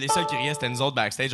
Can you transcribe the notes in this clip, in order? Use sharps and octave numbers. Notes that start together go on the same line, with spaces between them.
A4 D5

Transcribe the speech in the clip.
Les seuls qui riaient, c'était nous autres backstage.